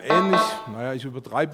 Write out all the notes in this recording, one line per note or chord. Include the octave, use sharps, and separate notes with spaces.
A3
A3